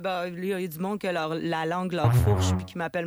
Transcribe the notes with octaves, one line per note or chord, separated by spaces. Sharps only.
A#2
B2
E2
G#2
F#2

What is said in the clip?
Ben, il y a du monde que leur, la langue leur fourche puis qui m'appelle